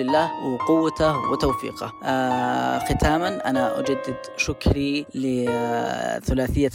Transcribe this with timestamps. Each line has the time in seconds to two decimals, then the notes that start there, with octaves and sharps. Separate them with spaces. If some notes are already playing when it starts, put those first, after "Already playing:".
Already playing: D#5
0.08 A#5
0.16 A5
0.60 C6
1.04 C#6
1.14 C6
1.24 C#6
1.49 C#6
2.07 A5
2.31 A5
2.37 G#5
2.74 F5
2.81 F#5
3.04 F5
3.25 D#5
3.55 C#5
3.84 C5
5.47 A#4